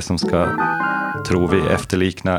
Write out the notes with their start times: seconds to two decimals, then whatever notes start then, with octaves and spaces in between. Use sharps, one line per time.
0.21 E3 F#3 A4
0.42 D#3 A3 B3 G4 A#5 E6 G6
0.58 E3 G#5 A5 D#6 F#6 G6
0.80 G3 C4 D#4 C6 F6
1.14 G#2 D3
1.49 C#3 G#3 B3 A4 D6 E6 G#6